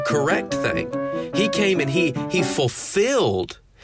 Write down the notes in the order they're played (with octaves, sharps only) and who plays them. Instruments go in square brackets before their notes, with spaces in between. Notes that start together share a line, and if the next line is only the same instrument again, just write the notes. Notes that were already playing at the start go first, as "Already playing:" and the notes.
Already playing: [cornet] D5
[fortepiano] A#2
G3 B3 E4
[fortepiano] C#3 [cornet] C#5
[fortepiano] E3 B3
[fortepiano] C#3 [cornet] C#5
[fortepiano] E3 B3
[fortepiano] C#3 [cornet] C#5
[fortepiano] E3 B3
[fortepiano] C#3 [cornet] E4
[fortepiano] E3 B3
[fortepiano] D3 [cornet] D4
[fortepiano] G3 C#4 F#4